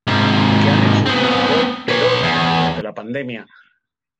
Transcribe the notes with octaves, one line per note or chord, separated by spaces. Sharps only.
G#2 C3
B3 C4
B4 C#5
E2